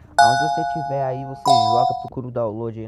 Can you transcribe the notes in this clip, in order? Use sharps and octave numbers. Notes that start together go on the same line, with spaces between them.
F5 G#5 F#6
F5 F#5 B5